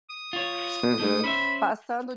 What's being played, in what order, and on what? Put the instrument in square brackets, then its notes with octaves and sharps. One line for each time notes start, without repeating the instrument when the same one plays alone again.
[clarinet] D#6
[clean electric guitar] F4 C#5
A3 D#4
[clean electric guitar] C#4 C5 E5 [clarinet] B5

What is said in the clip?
Uhum. Passando